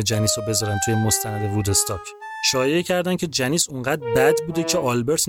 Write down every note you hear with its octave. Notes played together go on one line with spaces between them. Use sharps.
D#5
G5
G4
G#4
A5
A#4
E3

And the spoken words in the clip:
جنیس رو بذارن توی مستند وودستاک. شایعه کردن که جنیس اونقدر بد بوده که آلبرت